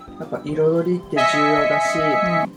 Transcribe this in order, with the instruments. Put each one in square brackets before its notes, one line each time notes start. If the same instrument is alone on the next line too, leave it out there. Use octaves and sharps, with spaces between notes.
[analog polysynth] D#5 E5 G#5 B6 C#7